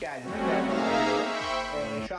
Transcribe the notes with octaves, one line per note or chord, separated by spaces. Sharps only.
F#3 G3 A3 C4 C#4 F#4
A#3 D#4 G#4 E5 F5 A#5
C5 E5 G5 B5 C#6
A2